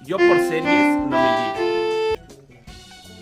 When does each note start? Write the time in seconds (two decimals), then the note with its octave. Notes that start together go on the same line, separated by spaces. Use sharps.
0.18 C4 F4
0.65 D4
1.12 E4 G4
1.57 F4 A4